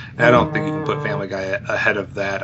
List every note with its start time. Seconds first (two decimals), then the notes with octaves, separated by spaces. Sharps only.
0.19 D#3
0.51 D#3
0.83 D3